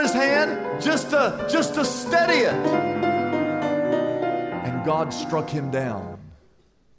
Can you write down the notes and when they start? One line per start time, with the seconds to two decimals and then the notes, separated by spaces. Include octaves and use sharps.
0.05 C4 F4
0.26 D2 B4
0.34 G#4
0.50 G3
0.64 B4
0.72 D3
0.94 B3 C5
1.16 D#2
1.39 G#3 D5
1.61 D3
1.83 B3 C5
2.06 D#2 B4
2.28 G3 B4
2.50 D3 G4
2.64 D#4
2.72 G#2 F4
2.95 G#2
3.03 F4
3.17 B3
3.33 D#4
3.40 D#3
3.62 B3 D4
3.84 B2
3.92 D#4
4.07 B2
4.22 F4
4.29 B3
4.52 F2
4.74 F2
4.96 B3
5.19 D#3
5.42 B3
5.63 F2
5.86 G#3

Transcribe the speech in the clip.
his hand just to just to steady it. And God struck him down.